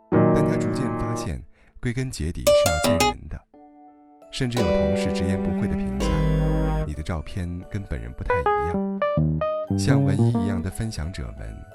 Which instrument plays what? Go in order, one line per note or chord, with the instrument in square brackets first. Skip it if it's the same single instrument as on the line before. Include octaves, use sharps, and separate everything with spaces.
[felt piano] A#2 D#3 F#3
[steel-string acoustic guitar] D5
F5
E2
G#4
[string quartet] G3 [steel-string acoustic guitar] F#4 B4 D5
[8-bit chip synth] G#1 [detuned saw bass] D#3 [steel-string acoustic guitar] C4 B4 C#5
[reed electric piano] B4
G#4
G3
D5
D#2
D#5
G2
C#3
A#2
A#3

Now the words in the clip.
但他逐渐发现，归根结底是要见人的。甚至有同事直言不讳的评价：“你的照片跟本人不太一样。”像文一一样的分享者们